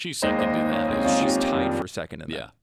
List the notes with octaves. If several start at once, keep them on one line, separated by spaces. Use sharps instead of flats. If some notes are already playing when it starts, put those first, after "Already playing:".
D#2 D#3 G#3 C5 D#5
C5 D#5
A#3 C#4
D#2 D#3 G#3 C4 D#4
C#4 F4
D#4 G4
A#3
F2 D#3 G3